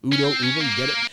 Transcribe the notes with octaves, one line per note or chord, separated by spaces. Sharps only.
C#4
C4
C#4
A#3